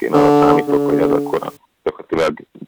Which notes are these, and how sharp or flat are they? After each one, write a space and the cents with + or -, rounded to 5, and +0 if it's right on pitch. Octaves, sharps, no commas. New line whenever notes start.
D3 -15
D3 -40